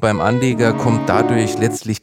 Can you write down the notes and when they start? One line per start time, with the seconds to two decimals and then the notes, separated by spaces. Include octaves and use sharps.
0.14 B4
0.51 C#3 A3 A#3 D#4
1.13 A2 D3 D4 F4 F#4